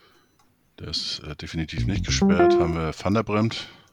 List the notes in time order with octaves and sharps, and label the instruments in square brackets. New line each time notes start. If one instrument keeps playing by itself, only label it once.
[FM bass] A#1
F1
C2
G3
F4